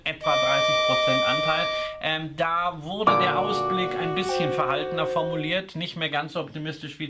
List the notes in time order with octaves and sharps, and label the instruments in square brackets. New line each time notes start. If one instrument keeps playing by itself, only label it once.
[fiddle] D#5 D6
[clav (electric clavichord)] A#2 D3 [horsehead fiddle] F#4 [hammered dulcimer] D6
[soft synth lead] C5 [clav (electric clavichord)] G5